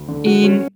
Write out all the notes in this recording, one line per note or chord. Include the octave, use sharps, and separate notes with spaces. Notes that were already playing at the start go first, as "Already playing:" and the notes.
Already playing: D2
D3
F#3 F#4
F#3 C#4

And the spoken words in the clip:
in